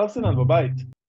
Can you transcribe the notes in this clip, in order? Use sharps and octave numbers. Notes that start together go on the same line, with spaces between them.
B3
G#2
C3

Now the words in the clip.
ארסנל בבית.